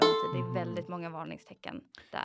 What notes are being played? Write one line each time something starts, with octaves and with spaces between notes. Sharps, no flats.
A4 C6